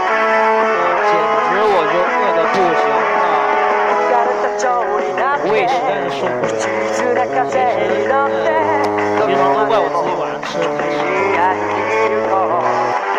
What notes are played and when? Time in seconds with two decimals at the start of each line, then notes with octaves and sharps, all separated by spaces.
0.10 A3
0.75 F3
0.97 G#3
1.19 A3
1.41 B3
1.74 A3
1.82 G#3
1.90 A3
2.06 B3
2.28 A3
2.50 B3
2.72 A3
3.04 G#3
4.68 F#3
5.33 D3
5.49 D3
5.65 F3
5.82 D3
5.97 C#3
6.20 B2
6.42 A2
6.63 A2
7.28 C#3
7.50 A2
7.72 A2
8.59 G#2
9.21 D3
9.25 C#3
9.56 C#3
9.89 D3
10.54 D3
11.20 G#2
11.85 A2
12.51 B2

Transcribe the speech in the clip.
啊，简直我就饿的不行了。胃实在是受不了。其实，嗯，其实都怪我自己晚上吃的太少。